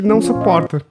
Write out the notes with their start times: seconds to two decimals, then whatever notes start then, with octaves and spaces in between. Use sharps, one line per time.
0.08 C#4
0.14 F3
0.24 F4
0.35 A#2
0.41 D#5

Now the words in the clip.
não suporta.